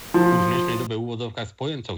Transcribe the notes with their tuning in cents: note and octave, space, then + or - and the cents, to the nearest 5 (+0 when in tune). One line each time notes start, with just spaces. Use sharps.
F3 +10